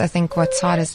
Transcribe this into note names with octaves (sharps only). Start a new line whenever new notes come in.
C#5
C5
C#5
D#5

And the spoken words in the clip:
I think what's hard is